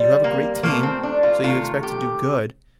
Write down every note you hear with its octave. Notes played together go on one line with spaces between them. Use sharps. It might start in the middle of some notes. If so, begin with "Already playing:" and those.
Already playing: C3 G3
A#3
C3 F3 A3 A#3
C4
D4
F4
C3 D#3 A3 F4
G4